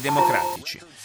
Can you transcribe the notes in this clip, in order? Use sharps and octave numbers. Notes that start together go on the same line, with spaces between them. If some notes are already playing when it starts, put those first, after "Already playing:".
A5
F4 C5 A#5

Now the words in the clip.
democratici.